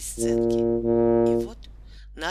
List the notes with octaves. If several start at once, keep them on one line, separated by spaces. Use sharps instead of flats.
A#2
A#2